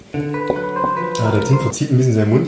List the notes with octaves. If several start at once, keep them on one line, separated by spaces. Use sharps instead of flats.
D3
B4
F#3 B4
C5
F3 B4
A#4
C2
C5